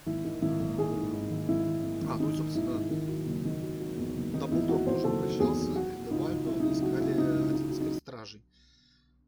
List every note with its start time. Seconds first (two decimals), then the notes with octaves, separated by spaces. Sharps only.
0.06 G#1 E4
0.25 D#3
0.42 G#1 E4
0.60 G#1
0.78 D#3 G#4
0.96 G#2
1.14 G#2
1.31 G#1
1.49 G#1 E4
1.66 D#3
1.84 G#1
2.02 G#1
2.20 D#3 D#4
2.38 D#3
2.55 G#1 E4
2.73 G#2
2.91 D#3
3.09 F#3
3.27 F#1
3.45 D#3
3.62 F#3
3.80 F#3
3.97 E2
4.16 F#1
4.34 D#3 D#4
4.51 E2 E4
4.69 D#3 F#4
4.87 E2 C5
5.04 F#1 A4
5.22 F#3
5.40 E2 G#4
5.58 F#3
5.75 F#3 F#4
5.94 F#3
6.11 C#2 D#4
6.28 C#2
6.46 F#3 E4
6.60 D#4
6.65 C#3 E4
6.82 F#3 F#4
7.00 C#3 E4
7.18 C#3 D#4
7.36 C#2
7.53 C#3 D#4
7.71 F#3
7.80 D#4